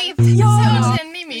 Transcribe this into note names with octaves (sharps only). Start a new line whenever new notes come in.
A#2
A#2
A3